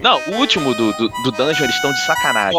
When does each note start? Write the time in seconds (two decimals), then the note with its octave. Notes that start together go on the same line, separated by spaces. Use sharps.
0.11 D#4
0.32 A3
0.56 D#5
1.14 B5
1.32 D#4
1.52 F#5
2.15 B5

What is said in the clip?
Não, o último do, do, do Dungeon, eles estão de sacanagem.